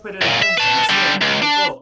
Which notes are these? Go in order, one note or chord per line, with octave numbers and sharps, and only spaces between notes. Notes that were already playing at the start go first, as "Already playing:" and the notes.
F#2 A#2
E5
B4 A5
D3 G3
C#2
D4